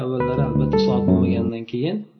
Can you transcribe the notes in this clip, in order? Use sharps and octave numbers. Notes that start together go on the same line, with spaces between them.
D2 B4
D2
D2
G3 A4
F#2
F#2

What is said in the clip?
Avvallari albatta soat bo'lmagandan keyin